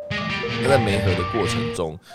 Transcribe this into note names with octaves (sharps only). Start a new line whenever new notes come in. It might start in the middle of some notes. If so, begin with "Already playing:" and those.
Already playing: D5
G#3
D6
G3
A#4
A#2
G#2 G5
G2
D5
G2
D6
A#2 A#4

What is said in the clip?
它在媒合的过程中，